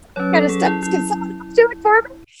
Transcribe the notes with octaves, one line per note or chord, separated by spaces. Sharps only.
F#3 C#4 C#5
A4
G#4
E4
E4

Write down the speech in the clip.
I gotta step. Can someone else do it for me?